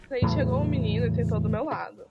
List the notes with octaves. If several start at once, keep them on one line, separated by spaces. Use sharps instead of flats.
E2 A2 C#3 F#3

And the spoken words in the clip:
Aí chegou um menino e sentou do meu lado.